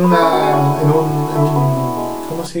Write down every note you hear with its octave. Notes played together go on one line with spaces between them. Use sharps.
B4
A3 E4 A4
C#4 C#5
A3 F#4 F#5
G#4 G#5
E4 F#4 F#5
A3
E4
A3
A3 E4 E5
B3 E4 B4
D4
G#3
D4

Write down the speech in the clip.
una en un, en un ¿cómo se